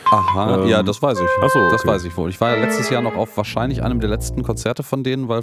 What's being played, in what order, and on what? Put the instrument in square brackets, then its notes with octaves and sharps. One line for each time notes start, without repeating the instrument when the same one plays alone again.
[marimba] C6
B5
[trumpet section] C5
[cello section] A3 A4 A#4 D5 E5
A3 G#4
[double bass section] A#1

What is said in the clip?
Aha, Ähm, ja, das weiß ich. ach so, Das okay. weiß ich wohl. Ich war ja letztes Jahr noch auf wahrscheinlich einem der letzten Konzerte von denen, weil